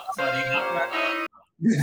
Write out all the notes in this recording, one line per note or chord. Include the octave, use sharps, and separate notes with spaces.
C5 F5
A#2 A#3 C#4 G4 C5 C#5
D#4 E4 C#5 D#5